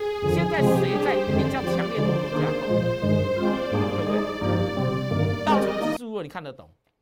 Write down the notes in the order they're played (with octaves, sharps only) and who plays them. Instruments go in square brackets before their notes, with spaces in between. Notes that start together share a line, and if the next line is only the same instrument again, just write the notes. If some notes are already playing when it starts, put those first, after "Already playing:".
Already playing: [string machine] G#4
[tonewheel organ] F2 D3 F3
[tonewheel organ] C3 F3 G#3 C4 [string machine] G4
[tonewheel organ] G3 D4 G#4 [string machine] C5
[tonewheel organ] F2 D3 G#3 C4 [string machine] D5
[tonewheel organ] F3 C4 G4
[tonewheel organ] D3 F3 G#3 [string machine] C5
[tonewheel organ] D#3 A#3 D4 G#4
A#2 F3 G#3
G2 D#3 G#3
[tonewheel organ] G#3 C4 F4 [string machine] D5
[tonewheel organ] G#2 G3 A#3 D4 G#4
[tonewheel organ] G#3 D#4 G#4 [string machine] D5
[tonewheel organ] G2 F3 A#3 D#4 G4
[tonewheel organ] C3 G3 C4 [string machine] D5
[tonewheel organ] G2 D#3 A#3
[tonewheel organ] G#3 C4 G4 A#4 [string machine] D#5
[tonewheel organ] A#3 D#4